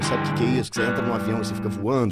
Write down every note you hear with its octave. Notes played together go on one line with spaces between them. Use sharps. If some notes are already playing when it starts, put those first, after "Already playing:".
G2 D3 E3 G#3 G4 C6
A2 G3 B4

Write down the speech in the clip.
Sabe o que, que é isso? Que você entra no avião e você fica voando.